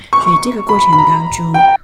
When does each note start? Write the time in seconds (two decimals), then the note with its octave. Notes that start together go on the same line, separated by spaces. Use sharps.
0.13 C#6
0.69 B5
0.93 B5
0.98 A#5
1.54 G5